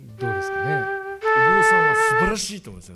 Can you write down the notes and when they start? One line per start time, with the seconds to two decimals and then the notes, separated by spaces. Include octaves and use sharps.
0.19 G4
1.23 A4